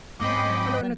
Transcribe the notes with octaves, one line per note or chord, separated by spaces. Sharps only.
G#2 C4 C#4 D#5 G5 B5 D6